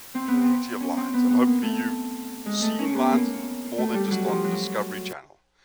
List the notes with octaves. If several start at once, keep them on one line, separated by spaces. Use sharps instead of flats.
C4
B3
C4
C#4
C4
B3
B3
A#3
A3
G#3
A3
C#4
B3
A#3
A3
G3
F#3
F3
F#3